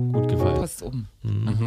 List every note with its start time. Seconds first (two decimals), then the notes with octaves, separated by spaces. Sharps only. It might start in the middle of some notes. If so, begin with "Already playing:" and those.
Already playing: B2 B3
0.14 D#4 G#4
0.40 C#4 F#4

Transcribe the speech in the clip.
gut gefallen. Post um.